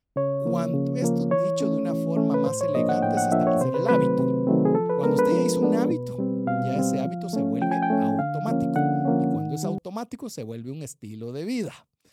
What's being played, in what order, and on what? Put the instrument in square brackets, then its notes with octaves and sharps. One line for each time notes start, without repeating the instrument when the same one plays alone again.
[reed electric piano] C#3 C#5
F3 A#3
C#3
F3 A#3
E3 C#5
A3 C#4
E3
A3 C#4
B4
A2 C5
C#5
F3 A#3 D4 D#5
F#5
A2 G5
F#5
F3 A#3 D4 E5
C#5
C3 C5
B4
D#3 F#3 A3 C4 B4
C3
D#3 F#3 A3 C4
G#4
F3 A4
B4
G#3 B3 D4 A#4
B4
F3
G#3 B3 D4
B2
G3 C4
B2 F5
G3 C4
F3
A3 C#4
F3 G5
G#5
G5
A3 C#4
D3 F5
F3 A#3 C#4
D3 F#5
F3 A#3 C#4
D#3
G3